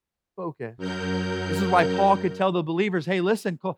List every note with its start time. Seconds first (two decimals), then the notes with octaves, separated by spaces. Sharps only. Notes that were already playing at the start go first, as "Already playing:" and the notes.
0.77 F#2 F#3 A#4 G6